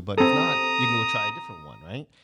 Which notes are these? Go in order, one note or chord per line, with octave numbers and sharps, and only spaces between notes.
C4 A4 A#5 D#6